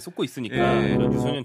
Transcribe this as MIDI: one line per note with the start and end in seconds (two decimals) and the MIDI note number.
0.55 1.24 37
0.55 0.81 57
0.55 0.81 61
0.55 0.81 65
0.87 1.30 47